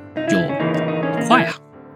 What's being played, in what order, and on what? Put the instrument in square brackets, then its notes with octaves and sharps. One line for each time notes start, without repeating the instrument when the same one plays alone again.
[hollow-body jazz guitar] D#4
E4
C#4
C#3 E3 A#3 D#4
D#4
D#4
C#4
A#3
E4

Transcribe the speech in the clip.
就好快啊，